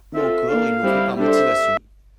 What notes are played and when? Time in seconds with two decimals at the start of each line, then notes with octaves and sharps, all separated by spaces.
0.15 C4 F4 A4 E5
0.48 A#3 D4 A4 F5
0.83 G3 C4 E4 G4
1.18 G3 D4 A4 C5 E5